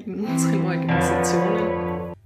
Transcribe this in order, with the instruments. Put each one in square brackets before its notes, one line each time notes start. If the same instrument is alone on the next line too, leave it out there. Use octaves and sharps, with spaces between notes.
[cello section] E3 C4
[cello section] F2 B4 C#5 [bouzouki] D3 F3